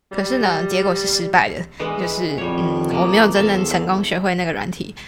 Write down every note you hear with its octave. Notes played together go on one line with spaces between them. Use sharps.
G3
E3 G#3 B3
F2 G3 C#5
F3 A#3
E2 A4 E5 F5